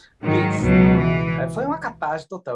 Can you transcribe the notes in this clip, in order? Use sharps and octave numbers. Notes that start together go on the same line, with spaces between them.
G#2 D#3 F#3
C#2 B2 F#3
E3